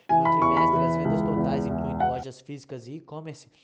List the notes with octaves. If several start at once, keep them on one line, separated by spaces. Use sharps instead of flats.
E3 G#5
B5
E2 C#6
B5
E3
C#2
E2
E2
F#5